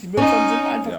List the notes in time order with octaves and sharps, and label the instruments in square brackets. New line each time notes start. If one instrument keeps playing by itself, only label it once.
[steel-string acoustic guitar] C#4 [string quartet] D#4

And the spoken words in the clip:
Die Mülltonnen sind einfach Ja.